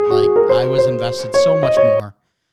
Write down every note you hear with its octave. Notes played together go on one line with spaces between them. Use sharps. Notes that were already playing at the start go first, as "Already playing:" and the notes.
Already playing: G#4
F#4
G#4
A#4
C5
C5
C#5
D#5
C#5